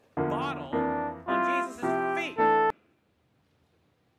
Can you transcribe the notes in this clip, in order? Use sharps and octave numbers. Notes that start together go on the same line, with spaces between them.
E2 D3 F3 A#3
F2 E3 A#3 D4
G3 C4 E4 F4 G4
C3 F3 C4 E4 G4
E3 A3 D4 A4